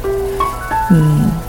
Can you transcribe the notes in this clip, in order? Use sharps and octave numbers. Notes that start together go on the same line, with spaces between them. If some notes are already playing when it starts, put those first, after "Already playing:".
G4
C#6
A5